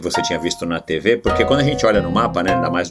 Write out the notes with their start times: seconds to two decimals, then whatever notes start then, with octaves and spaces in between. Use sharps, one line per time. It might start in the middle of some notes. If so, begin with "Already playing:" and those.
0.14 F5 A#5
1.27 F#1 E2 B3 A#4 C#5 D#5
1.94 F1 E3 C4
2.48 B2 A3 F4 C5